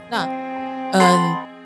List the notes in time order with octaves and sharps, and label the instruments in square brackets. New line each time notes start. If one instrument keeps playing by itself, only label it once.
[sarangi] C4
[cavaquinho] A4 F#5 B5 [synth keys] C6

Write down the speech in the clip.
那嗯，